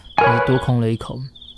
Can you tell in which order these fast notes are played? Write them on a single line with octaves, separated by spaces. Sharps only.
G#5 A#4 C#5 B5 B4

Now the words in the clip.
就是多空了一口，